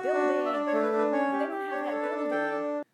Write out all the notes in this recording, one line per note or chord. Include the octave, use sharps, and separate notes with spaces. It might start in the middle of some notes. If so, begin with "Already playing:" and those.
Already playing: F#4
D4
D4
E5
D4 D5
C#5
A3
B4
D4
B4
C#4 C#5
G4
G4
D4 C#5
C#5
A4
B4
D4
A4
A4 G5
D4